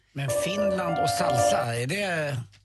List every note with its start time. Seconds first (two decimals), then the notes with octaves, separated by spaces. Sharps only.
0.28 D5
0.58 D5
0.88 F5
1.19 D5
1.28 F5
1.38 D5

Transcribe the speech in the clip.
Men Finland och salsa, är det...